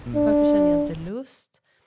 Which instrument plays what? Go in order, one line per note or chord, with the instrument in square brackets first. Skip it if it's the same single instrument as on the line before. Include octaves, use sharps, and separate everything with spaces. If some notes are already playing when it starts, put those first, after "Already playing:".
[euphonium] D4